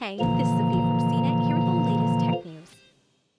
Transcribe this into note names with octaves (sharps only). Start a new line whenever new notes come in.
A#2 D3 E3 F3 A#3 A#5